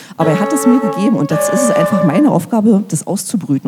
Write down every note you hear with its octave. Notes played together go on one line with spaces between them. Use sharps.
C#4 A4 C#5
G#3 D5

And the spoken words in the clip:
Aber er hat es mir gegeben und jetzt ist es einfach meine Aufgabe, das auszubrüten.